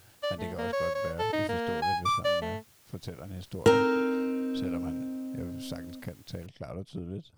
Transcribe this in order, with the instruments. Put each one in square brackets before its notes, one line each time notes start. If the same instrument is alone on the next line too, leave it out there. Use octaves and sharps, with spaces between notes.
[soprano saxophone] D5
A3
A#3
C#5
C#5
A4
D#4
A#3
G#5
D6
D5
A3
[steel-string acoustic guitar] C4 D#4 [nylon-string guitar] A#4